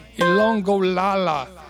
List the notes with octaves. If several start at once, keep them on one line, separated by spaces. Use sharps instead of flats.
C5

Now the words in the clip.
e Long Go Lala,